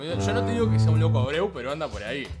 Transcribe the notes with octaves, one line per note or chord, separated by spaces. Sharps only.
G2
A2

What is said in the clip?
Yo no te digo que sea un loco Abreu, pero anda por ahí.